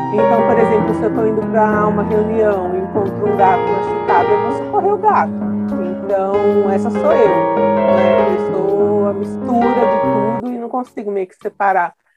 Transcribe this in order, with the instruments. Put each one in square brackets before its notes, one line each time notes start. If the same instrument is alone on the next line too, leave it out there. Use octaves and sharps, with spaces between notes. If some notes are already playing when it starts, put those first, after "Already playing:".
Already playing: [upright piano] C3 E3 [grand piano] G5 A#5
[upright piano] G#3 [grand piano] A#4 C#5
[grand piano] G4 A#4
[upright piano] F2
[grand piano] G4 A#4
[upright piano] E3
C3
G#3
F2
A#3
F3
F4
A#2
[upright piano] A#3 [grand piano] G4
[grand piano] A#4
G#4
[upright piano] F3
[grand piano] G#4
[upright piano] F4 [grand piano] G#4
[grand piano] G4 A#4
[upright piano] A#2 [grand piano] A#4
[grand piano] G#4
[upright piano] C#4
G3
G#2
G#2
C#4
G3
[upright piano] G#2 [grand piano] G#4
[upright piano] G#2
[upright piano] G3 [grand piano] G#4 C5
[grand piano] A#4 C#5
[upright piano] E3 [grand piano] G4 A#4
[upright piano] G#2 [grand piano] A#4 C#5
[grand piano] C5 E5
[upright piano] G#2 [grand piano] C#5
[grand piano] C5 E5
A#4
[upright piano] G3 [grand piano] G#4
[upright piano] E3
G#2
G#2
C4
[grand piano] G4 A#4
[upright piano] G3
[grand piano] A#4 C#5
[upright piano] C3